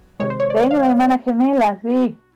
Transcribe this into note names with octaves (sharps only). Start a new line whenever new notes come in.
C3 D#3 G#3 C#5
C5
C#5
D5
F5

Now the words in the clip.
Tengo una hermana gemela, sí.